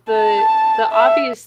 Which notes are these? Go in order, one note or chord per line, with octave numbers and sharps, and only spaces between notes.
A5
E5